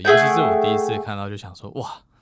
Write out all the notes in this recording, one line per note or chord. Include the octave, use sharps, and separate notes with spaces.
A3 G#4 F#5 G5